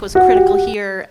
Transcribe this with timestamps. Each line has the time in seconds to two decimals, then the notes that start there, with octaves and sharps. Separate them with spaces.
0.15 F#4
0.36 G4